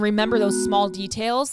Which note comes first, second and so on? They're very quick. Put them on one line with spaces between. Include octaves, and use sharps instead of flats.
F#4 G#3 B3 A#3